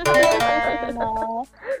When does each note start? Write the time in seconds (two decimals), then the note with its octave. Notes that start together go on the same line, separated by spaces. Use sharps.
0.06 D3
0.14 C4
0.23 E4
0.31 A3
0.40 A#3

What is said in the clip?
Nossa,